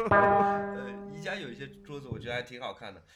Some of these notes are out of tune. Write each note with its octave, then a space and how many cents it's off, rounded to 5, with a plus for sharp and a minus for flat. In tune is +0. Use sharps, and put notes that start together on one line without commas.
G3 +35 D#5 +0